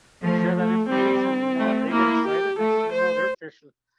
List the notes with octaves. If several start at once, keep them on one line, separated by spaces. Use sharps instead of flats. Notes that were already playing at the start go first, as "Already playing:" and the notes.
F3 A3
A3
G3 C4
A3
A#3 E4
G4
A3 A4
C5